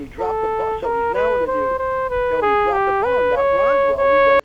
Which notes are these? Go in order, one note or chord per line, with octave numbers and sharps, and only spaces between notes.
A4
A#4
B4
C5
C5
B4
G#4
G4
B4
C#5
C#5